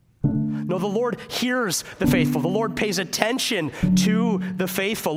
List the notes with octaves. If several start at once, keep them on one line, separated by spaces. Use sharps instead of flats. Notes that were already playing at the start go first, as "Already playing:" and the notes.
D3 A3 D4
D3 B3 D4
D3 F#3 D4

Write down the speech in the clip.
No, the Lord hears the faithful. The Lord pays attention to the faithful.